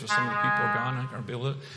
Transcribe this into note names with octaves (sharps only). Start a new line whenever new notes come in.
G#3
G#3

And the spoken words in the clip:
where some of the people are gone. Can't be able to.